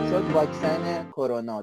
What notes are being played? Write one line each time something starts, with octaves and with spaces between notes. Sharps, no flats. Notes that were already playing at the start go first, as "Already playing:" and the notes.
Already playing: D#2 D#3 A3 D#4 G4
G2 D3 F3 C4
G2 F3 A3 C4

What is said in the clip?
شد واکسن کرونا.